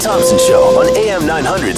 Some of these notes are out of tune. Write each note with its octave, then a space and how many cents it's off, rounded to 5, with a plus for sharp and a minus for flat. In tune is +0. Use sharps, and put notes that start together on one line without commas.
C5 -25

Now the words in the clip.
Thompson Show on AM 900